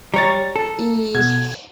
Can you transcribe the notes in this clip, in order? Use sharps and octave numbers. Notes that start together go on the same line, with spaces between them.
G3 C#5 A#5 A6
A4
B2 G#6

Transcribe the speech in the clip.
Y